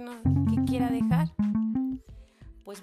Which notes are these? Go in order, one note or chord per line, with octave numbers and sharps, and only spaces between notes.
F#2 C#3 C4
C#4
A3
C4
C4
C4
C4
A3
E3
G#3
A3
C4